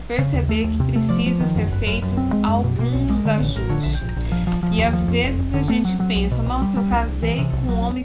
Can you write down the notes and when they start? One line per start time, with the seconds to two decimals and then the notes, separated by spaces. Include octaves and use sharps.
0.18 C#3
0.34 D#2
0.49 A3
0.64 D#2
0.80 C3
0.96 A3
1.10 F3
1.26 F3
1.40 D#3
1.56 F#2
1.71 G1
1.87 F#2
2.02 F#2
2.17 C4
2.33 G#3
2.48 F#2
2.64 B2
2.79 B2
2.95 B1
3.10 G#3
3.25 D3
3.40 A1
3.55 A1
3.70 D3
3.86 A#1
4.02 A#1
4.17 A#1
4.32 F3
4.47 F3
4.63 F3
4.78 D#2
4.93 F3
5.08 F2
5.23 F1
5.39 F1
5.54 D3
5.69 A3
5.85 F#3
6.00 F#3
6.16 B1
6.31 B2
6.46 B1
6.62 G3
6.77 G3
6.92 C2
7.07 C2
7.22 E3
7.38 C3
7.53 B1
7.69 F#3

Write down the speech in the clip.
perceber que precisa ser feitos alguns ajustes. E às vezes a gente pensa, nossa, eu casei com o homem